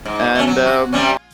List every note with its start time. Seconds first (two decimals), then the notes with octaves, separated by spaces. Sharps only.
0.05 G#2
0.35 A3 C#4
0.47 F#3
0.66 F#4
0.93 C3 G3 C#4